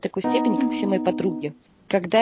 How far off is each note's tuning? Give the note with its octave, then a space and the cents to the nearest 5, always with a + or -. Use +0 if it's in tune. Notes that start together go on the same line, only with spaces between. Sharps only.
B3 +5 D#4 +0